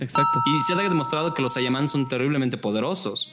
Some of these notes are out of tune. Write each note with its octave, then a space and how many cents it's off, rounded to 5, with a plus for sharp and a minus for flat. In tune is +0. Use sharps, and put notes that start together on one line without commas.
A#5 +0 E6 +0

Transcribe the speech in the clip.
Exacto. Y se ha demostrado que los Saiyamans son terriblemente poderosos.